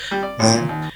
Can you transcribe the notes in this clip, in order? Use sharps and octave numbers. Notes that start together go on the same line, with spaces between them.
G3
D5
G#1
A#2
D#2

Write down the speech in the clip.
Né?